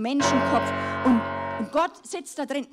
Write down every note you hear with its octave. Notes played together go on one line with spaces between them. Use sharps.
F#1 F#2